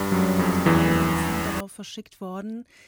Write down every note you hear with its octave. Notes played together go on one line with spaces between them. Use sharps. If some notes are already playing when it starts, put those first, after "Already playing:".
Already playing: G2 G3
F#2 F#3
F2 F3
E2 E3